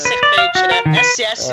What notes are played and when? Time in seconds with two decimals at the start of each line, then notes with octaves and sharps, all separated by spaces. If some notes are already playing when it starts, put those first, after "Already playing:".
0.05 B4
0.23 D5
0.38 F5
0.55 F#4
0.71 A#4
0.86 D#3
0.97 B4